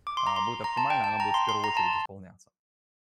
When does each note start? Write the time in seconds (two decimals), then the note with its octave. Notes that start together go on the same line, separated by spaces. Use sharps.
0.07 D6
0.17 C6
0.27 A#5
0.36 C6
0.64 A#5
0.77 A5
0.90 G5
1.04 A5
1.20 A#5
1.34 C6
1.49 C6
1.64 A#5
1.77 A5